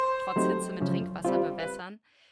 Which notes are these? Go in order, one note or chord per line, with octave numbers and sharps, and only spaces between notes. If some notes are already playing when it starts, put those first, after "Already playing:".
Already playing: C5
F#3 A3 C4 D#4 G4
F#2 C#3 F3
G3 C4 F4
B4